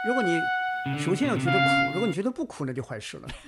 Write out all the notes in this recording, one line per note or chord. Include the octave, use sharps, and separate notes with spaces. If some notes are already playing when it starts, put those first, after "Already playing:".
Already playing: F#5
C#3
D3
B2
C3
C#3 F5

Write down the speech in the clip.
如果你首先要觉得苦，如果你觉得不苦，那就坏事了，